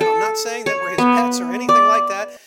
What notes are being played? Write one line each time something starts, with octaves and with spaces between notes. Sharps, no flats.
A4
C#5
B3
D5